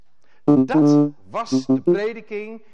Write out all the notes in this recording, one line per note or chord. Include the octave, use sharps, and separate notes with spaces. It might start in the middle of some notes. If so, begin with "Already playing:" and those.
D3
C3
D#3
D3
C3
C3
F3